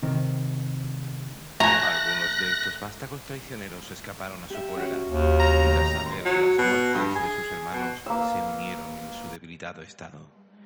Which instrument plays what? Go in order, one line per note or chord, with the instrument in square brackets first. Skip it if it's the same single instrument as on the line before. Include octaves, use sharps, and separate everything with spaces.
[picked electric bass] C3 D#3 C4
[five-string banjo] A3 G#5 [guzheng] A#5 [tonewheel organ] F#6 A#6
[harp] G4 E5
C#4 F#4 C#5
[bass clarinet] D#2
[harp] C#3 F6 [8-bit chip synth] A#5
[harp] A2 D#3
C6
[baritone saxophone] F#3
B2
G2
G#4
B2
[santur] A#3 B4 E6